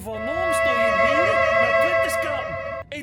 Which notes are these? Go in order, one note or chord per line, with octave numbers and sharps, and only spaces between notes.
C#5 E5